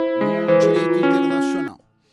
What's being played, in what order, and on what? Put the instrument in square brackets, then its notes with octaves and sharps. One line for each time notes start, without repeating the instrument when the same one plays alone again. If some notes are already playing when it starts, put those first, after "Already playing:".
Already playing: [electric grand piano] E4 [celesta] C5
[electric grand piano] G#3
[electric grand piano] E3 [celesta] C5
[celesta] G#4
[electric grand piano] E3 [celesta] F4
[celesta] F4
[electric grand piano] C#4
C#4